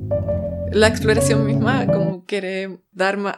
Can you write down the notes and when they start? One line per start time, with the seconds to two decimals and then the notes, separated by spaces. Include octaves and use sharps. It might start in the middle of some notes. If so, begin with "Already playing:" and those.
Already playing: G#1
0.11 F1 D5
0.28 F1 D5
0.46 F1
0.65 F1
0.82 G1
1.00 C#3
1.17 C#3 C#5
1.35 C#3
1.53 A2
1.71 G3
1.88 E3 D5